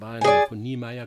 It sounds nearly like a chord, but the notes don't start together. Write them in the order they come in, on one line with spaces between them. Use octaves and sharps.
G#5 G#4 D5